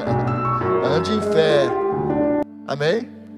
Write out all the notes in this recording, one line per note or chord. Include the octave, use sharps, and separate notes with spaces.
B1
E6
C#6
F#2
E6
G#3
F4
G4
D2
D4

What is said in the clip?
ande em fé. Amém?